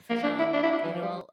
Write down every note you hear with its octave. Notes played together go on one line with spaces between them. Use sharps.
A#3
D4
E4
D4
E4
D4
E3
F3
G3